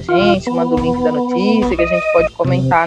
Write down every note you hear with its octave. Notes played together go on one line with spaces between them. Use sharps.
F4
B3
D#5
C3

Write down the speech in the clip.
gente, manda o link da notícia que a gente pode comentar